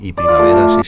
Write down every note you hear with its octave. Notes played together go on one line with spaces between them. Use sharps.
D5
F4
A3